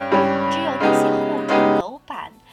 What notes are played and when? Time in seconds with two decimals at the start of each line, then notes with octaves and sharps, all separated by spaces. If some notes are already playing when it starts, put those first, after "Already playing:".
Already playing: G2 C#4
0.12 G2 G3 C#4 G4
0.80 C#3 G#3 B3 D#4 G4
1.49 C#3 G#3 B3 D#4 G4